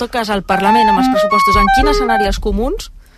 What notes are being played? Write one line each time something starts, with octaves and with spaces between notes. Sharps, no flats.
G5
A5
C4
D#5
C#6
G5
G#4
G5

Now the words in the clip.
tot cas al Parlament amb els pressupostos, en quin escenari els comuns